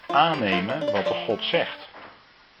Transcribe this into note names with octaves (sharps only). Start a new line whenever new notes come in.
F3 F4
F3 G4
F4
A3
E5
D4
D5
F3 D5
A3
D4